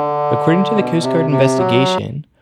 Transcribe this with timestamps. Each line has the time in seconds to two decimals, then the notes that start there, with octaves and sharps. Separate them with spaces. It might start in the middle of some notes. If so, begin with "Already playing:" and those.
Already playing: D3
0.75 B2
1.02 C3
1.30 C3
1.58 F#3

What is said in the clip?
According to the Coast Guard investigation,